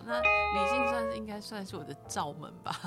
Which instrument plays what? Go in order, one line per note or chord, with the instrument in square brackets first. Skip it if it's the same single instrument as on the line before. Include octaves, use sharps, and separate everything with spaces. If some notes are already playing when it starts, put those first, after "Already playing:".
[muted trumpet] D#5
[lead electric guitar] G#4
[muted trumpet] C#5